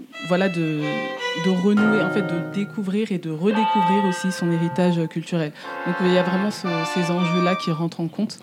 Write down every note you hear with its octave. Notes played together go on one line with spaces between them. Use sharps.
E5
G4 C5
B4 B5
B2 D#3 F3 C4 D#4 C#5 F#5 F6
C5 A5
C4 C#4 F4 A4 B4 C5
D4 F4 D5 F#5 A5 D6
D#4 D6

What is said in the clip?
voilà de, de renouer, en fait, de découvrir et de redécouvrir aussi son héritage culturel. Donc il y a vraiment ce- ces enjeux-là qui rentrent en compte.